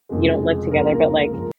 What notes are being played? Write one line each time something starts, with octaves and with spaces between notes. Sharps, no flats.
F1 F2 C#3 G#3
C#2 C#3 F3 A#3 A#4
A#4
A#4
A#4
F3 G#3 A#4